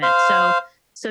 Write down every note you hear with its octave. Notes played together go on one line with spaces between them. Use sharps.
C5 F5